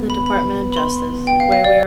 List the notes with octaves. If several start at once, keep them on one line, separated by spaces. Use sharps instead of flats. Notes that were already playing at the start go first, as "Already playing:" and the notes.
Already playing: B3
B5
B5
B5
C6
G5
F5
F5
D5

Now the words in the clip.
the Department of Justice, where we were